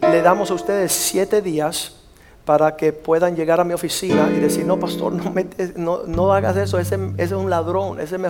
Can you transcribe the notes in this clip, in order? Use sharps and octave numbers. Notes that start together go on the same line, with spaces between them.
E4 F4 A4 D#5 F5
F3 G#3 D4 A4 B4
G2 D#3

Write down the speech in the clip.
le damos a ustedes siete días para que puedan llegar a mi oficina y decir, no, pastor, no, no, hagas eso, ese, es un ladrón, ese me